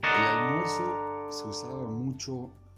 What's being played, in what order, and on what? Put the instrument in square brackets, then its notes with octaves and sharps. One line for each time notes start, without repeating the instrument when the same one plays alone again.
[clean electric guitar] D3 A#4 C#5 D#5 F#5 A5